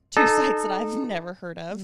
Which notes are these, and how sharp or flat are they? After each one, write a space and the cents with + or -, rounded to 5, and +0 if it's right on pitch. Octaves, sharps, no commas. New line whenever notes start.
D#4 -30 A4 -20